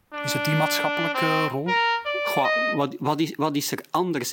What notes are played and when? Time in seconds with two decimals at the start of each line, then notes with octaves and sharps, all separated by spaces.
0.14 D4
1.14 C4
1.68 A#4
2.05 D5
2.44 D#5